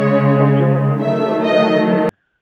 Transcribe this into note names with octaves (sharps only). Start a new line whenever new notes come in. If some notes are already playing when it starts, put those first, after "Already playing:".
Already playing: C#3 G#3 C#5
D#3 F#3 A3 E5
D#5